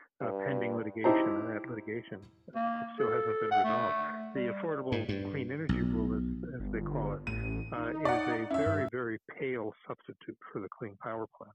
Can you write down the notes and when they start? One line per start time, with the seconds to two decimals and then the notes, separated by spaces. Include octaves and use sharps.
0.21 G2
1.04 D#4 E4 G4 C5 A5 A#5
2.55 A#3
2.99 A4
3.51 F#5
3.64 A3
4.34 G3
4.92 G#2
5.09 G2
5.69 B1
6.59 G1
7.27 A1 D#7
7.77 D#4
8.05 D5 F#5
8.50 C#4 E4 E5
8.66 G2